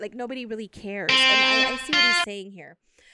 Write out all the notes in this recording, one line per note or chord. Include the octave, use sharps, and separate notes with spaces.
C4
F4